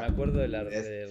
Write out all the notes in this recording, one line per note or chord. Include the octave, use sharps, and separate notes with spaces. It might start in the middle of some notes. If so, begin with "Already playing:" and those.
D#4
C#4
D3
D#4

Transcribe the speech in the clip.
me acuerdo de la Sí.